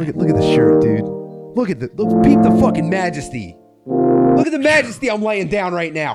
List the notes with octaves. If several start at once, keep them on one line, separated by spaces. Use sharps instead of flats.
D#3 G3 A#3 D#4
A2 F3 A3 D4 F4
C3 D#3 A#3 F4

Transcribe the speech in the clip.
Look at look at the shirt, dude. Look at the look. Peep the fucking majesty. Look at the majesty I'm laying down right now.